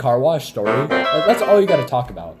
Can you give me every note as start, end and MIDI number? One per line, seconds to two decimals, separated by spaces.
0.65 0.82 45
0.65 0.82 52
0.65 0.82 54
0.65 0.82 57
0.65 0.82 60
0.90 1.01 42
0.90 1.01 46
0.90 1.01 57
0.90 1.01 60
1.04 1.27 72
1.04 1.27 73
1.04 1.27 76
1.28 1.37 47
1.28 1.37 54
1.28 1.37 55
1.28 1.37 58
1.28 1.37 59
1.41 1.58 60
1.41 1.58 67
1.67 1.83 63
1.67 1.83 71
1.67 1.83 74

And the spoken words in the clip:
Car Wash story. that- That's all you got to talk about.